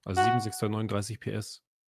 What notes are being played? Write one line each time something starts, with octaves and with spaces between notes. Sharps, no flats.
F#4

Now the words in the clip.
Also 76239 PS.